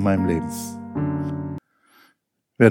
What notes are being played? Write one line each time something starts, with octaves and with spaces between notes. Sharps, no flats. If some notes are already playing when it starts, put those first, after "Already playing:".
Already playing: G2 D3
A#3
F#2 D3